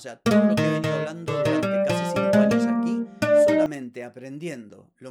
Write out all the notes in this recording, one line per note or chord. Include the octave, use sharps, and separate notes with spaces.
A#3
G#3
D#3
D#3
D3
D#3
G3
F3
G3
G#3
A#3
D4
D#4